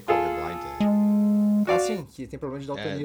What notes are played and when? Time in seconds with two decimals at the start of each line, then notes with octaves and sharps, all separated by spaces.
0.08 F4 G#4 A4
0.80 G#3
1.67 F#4 D5 F5